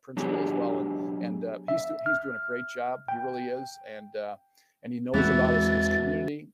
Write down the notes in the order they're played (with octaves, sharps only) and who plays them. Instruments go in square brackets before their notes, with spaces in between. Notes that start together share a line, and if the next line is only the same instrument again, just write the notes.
[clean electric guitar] F#3 B3 D4 G4 G#4
[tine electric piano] E5
F6
G5
[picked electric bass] E2 G#3 C4 [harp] E3 E4 F#4 [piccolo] A6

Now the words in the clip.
principal as well. And and uh, he's doing he's doing a great job. He really is. And uh, and he knows about his his community.